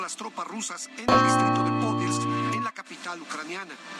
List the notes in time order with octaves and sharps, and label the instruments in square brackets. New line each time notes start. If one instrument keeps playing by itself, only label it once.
[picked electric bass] A#2 [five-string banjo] C4 [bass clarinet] D4 [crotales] C#6 G7